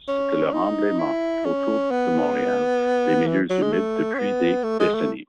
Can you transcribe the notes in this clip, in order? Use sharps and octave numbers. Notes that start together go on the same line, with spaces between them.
C#4
D#4
E4
C#4
B3
E3
F#3
G#3
A3
C#4
B3
A3
G#3
A3